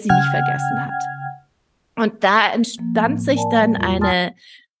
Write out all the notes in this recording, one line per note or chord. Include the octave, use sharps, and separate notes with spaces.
C#3 F#5 G5 F6 G#6
F3 A#3
A2
A#4 D5 G#5 A5
G3
E2 F4
G#5 A5 C6 D#6 F6 A6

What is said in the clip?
sie nicht vergessen hat. Und da entstand sich dann eine,